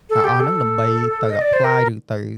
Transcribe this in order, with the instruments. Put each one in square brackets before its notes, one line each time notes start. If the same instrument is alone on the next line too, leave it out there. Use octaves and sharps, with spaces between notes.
[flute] A4
G4
A4
D#5
D5
C5
A#4